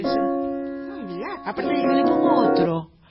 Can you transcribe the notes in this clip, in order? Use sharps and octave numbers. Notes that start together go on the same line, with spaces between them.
C#4 F4
F#4
C#4 F4
C#4 F4
B3 D#4
C#4 F4
F#4 A#4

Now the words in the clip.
es un- No olvidaste. aparte dije, le pongo otro.